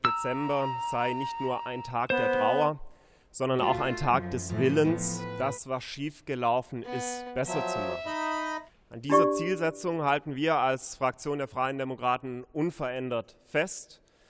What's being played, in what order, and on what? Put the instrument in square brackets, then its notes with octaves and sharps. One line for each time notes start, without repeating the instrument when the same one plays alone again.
[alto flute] A#5 [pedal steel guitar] E6
[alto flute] B3 [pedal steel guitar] C5
[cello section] A3 F4 [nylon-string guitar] F#4
[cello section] F#2 F3
[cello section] A2 E3 A3 [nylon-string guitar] F3
[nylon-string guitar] A2 B3 [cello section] F3
[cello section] B4
[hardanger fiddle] B3
[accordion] F3 F#3 [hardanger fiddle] E5
[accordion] D#4 D#5 B5
[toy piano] D4 E4 G4 D5 C#6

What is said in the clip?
Dezember sei nicht nur ein Tag der Trauer, sondern auch ein Tag des Willens, das, was schiefgelaufen ist, besser zu machen. An dieser Zielsetzung halten wir als Fraktion der Freien Demokraten unverändert fest.